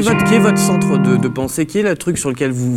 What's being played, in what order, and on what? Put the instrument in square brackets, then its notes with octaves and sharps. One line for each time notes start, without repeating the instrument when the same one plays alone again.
[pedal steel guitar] D#3 G3 F4